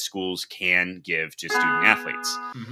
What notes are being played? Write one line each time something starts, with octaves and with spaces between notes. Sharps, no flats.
B3 G#4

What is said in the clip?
schools can give to student athletes.